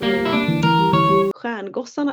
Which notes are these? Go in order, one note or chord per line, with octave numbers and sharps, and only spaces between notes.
G3 A#3
G3
E4
A#3 D4
E3
E3 A#4
G3
E3 C#5
G3